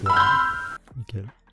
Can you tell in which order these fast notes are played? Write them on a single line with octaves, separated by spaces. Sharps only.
E6 B5 F6 G6 C6